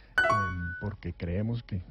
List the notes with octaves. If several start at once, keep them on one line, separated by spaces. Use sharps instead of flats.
F#6
E5
C#6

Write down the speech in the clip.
Em, porque creemos que